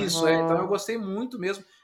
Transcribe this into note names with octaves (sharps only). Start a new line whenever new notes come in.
E3